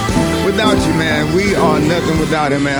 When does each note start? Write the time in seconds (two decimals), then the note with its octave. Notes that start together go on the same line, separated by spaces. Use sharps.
0.16 E3
0.63 G3 C4
1.10 D#2
1.56 C#3 F#3 B3
2.04 F#3